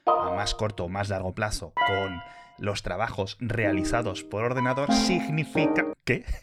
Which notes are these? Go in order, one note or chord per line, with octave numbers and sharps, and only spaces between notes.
F4 A#4 D#5
F5 B5
D#4 G4
B5
A3 C4 F5 G5 G#5
D4 D#4 G#4 A#4 C#5 G5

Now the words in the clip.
a más corto o más largo plazo con los trabajos realizados por ordenador significa que